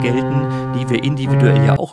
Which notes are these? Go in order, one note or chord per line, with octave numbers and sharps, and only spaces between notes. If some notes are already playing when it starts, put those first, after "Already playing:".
Already playing: C3
C#3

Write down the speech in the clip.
gelten, die wir individuell ja auch